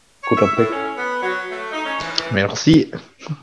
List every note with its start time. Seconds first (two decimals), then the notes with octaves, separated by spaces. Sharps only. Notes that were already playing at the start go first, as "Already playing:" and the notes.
0.23 C#5
0.37 E5
0.57 A2
0.72 C#4
0.97 B3
1.22 F#3
1.50 A3
1.72 D#4
1.84 C#4
1.99 E3
2.17 E3